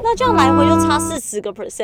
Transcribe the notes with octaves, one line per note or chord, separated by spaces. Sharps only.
G2 E4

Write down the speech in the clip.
那这样来回就差四十个 percent。